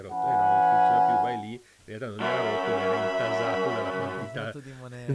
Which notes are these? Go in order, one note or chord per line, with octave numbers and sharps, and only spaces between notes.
E3 C#4 F#5 G#5 B5
F#2 E5 B5